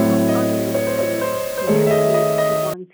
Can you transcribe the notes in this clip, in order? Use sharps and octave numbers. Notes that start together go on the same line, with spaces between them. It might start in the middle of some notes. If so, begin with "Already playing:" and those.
Already playing: A2 F#3 C4 E4 C#5
D#5
C#5
C5
C#5
C5
C5
D#3 A3 D#4 G#4 C#5
E5
D#5
D#5
D#5